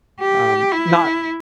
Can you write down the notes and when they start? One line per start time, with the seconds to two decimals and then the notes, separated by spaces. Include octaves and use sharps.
0.20 G4
0.71 E4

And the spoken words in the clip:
um, not,